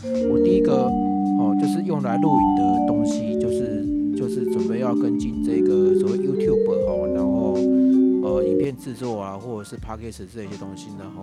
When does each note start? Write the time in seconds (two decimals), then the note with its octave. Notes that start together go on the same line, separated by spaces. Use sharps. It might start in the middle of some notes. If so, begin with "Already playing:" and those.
0.03 A#3 C5
0.20 D4 A#4
0.37 G3 A#4
0.54 A#3 A#4
0.71 G3 F#5
0.89 D4
1.06 G3
1.23 D4
1.40 G3
1.56 G3
1.74 G3
1.91 G3
2.08 D4 G5
2.26 D4 A5
2.43 G3 F#5
2.60 A#3 F#5
2.76 D4 D5
2.94 A3
3.12 A3
3.28 F#4
3.45 A3
3.62 D4
3.80 D4
3.96 A3
4.13 A3 G4
4.31 F#4
4.48 A3
4.64 A3
4.82 D4
4.99 A3
5.15 A3
5.34 D4
5.50 G3 F#4
5.67 G3
5.73 F#4
5.85 G3 G4
6.02 F#4
6.18 G3 G4
6.35 G3 A4
6.52 G3 A#4
6.69 G3 C5
6.87 F#4 D5
7.05 C4
7.22 G3
7.38 F#4
7.55 C4
7.73 C4
7.89 F#4
8.07 G3
8.23 F#4 C5
8.40 D4 A#4